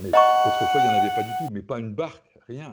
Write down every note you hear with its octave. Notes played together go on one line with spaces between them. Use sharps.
D#5 F#5 A#5 C#6